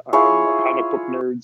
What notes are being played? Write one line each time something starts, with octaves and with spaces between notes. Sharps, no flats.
E4 F4 G#4 C#5